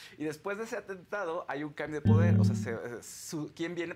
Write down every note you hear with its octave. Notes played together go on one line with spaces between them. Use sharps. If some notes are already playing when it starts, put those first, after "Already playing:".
G#2 F#3 A3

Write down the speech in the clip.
Y después de ese atentado hay un cambio de poder. O sea, se- eh, su- ¿quién viene?